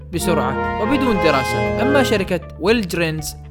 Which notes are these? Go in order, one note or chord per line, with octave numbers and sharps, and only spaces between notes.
A#2 G#3 F4 A#4
F4 A#4
A#2 F3 G#3 G#4 C5
G#4 C5
A#2 G#3
G#4 C5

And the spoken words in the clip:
بسرعة وبدون دراسة. أما شركة ويلجرينز